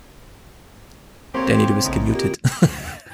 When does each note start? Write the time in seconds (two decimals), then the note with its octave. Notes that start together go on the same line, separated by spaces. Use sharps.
1.35 A#3 C4 G4 C5 C#5 G5 C6
1.84 A#1 A2 C#3 D#4
2.14 A#3 F4 G4